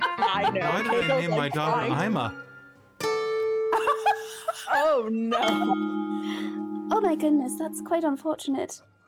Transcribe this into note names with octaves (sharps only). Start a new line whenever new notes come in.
F4
G3
F2
B1
B3
C#5
F5
A#4
C3
B4
C#4
F6
A4 D5
G#3 D#4 F4 G#5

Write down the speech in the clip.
I know. Why did I Keiko's name my like daughter trying- Ima? Oh no. Oh my goodness, that's quite unfortunate.